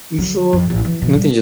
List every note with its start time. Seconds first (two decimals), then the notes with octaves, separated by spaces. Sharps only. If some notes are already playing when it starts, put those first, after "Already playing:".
0.18 D3 F#3
0.53 F2
0.70 A1
0.85 E3
1.02 B2 F3
1.14 B2 G3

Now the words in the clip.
Isso. Não entendi.